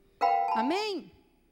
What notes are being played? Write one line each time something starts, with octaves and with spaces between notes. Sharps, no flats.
A#4 B4 F5 G5 B5
A5 B5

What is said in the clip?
Amém?